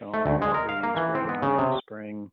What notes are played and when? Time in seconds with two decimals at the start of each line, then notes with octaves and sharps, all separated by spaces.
0.14 A3
0.26 D2
0.42 G#3
0.54 A#4
0.69 F5
0.83 A#3
0.96 E3
1.15 C4
1.29 B3
1.42 C#3
1.58 C3